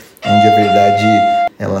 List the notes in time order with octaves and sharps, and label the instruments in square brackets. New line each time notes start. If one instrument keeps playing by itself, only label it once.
[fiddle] F5
F5
F5